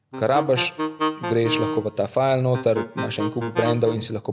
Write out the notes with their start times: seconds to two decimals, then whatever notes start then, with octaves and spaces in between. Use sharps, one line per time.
0.13 C3
0.35 D#3
0.57 F3
0.79 D#3
1.01 D#3
1.23 F3
1.44 D#3
2.54 C3
2.75 A#2
2.97 C3
3.19 D#3
3.41 A#2
3.56 F3
3.64 D#3
3.85 D#3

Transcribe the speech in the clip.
kar rabaš, greš lahko v ta file noter, imaš en kup brendov in si lahko